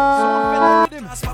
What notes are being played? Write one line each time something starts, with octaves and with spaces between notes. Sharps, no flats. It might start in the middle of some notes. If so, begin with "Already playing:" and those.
Already playing: C#4
A3
E4